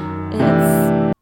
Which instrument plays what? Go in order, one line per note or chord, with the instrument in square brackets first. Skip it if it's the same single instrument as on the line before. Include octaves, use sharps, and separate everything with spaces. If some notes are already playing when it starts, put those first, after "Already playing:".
Already playing: [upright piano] F#2 D#3 F#3
C3 E3 A3 D4